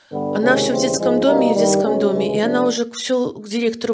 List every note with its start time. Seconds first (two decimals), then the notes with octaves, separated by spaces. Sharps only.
0.13 G2 D3 G3 B3
0.41 C#2 C3 D#3 G#3 C#4
0.70 D#2 C#3 E3 G3 C4
0.99 G#2 F3 G#3
1.27 B2 G3 A#3 D#4
1.55 G2 D#3 G3
1.83 B2 G#3 C#4
2.12 D2 C#3 E3 G#3
2.41 C3 F3 A3 D4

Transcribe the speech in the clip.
она все в детском доме и в детском доме, и она уже все к директору